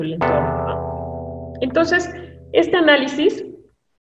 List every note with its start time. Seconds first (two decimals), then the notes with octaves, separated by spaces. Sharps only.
0.21 E2 C3 B3 A4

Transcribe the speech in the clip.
el entorno. Entonces, este análisis